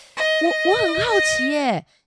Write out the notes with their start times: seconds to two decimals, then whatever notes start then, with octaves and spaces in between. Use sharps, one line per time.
0.17 D#5
0.48 D#5
1.10 D#5